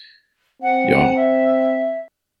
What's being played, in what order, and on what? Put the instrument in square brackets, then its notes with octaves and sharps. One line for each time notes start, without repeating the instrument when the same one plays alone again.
[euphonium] C4 [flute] F#5
[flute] E5